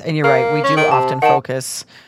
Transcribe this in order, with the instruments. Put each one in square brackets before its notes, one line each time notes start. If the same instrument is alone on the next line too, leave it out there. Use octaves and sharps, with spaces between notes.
[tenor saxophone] A#3 [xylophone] F6
[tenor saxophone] C#4
D#3
[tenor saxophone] C3 [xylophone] A5
[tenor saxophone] D#3 [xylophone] F#5 A5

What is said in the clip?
And you're right we do often focus